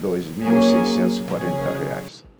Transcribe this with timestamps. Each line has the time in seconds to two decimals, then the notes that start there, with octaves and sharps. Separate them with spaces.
0.42 F#3 A#3 C#4 G#4
1.36 C#3 F#3 C#4 G#4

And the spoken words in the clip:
2.640.